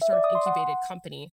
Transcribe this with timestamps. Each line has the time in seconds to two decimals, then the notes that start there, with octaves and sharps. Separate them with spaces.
0.02 E5
0.13 D5
0.24 D#6
0.35 C6
0.46 F#5